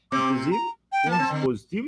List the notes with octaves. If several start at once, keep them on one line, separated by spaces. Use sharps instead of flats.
C3 C4 D6
A#5
G5
A#3 A5
C4
D3